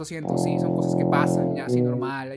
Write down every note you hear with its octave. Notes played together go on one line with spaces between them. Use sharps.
F1
B2